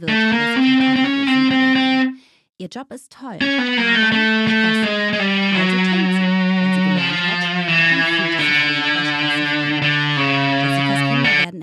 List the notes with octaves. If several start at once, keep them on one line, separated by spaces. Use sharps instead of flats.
A3
A#3
C4
C4
C4
C#4
C4
C4
C4
C#4
B3
A#3
A3
A3
A3
G#3
G#3
G3
F#3
F3
E3
D3
D3
C#3
D3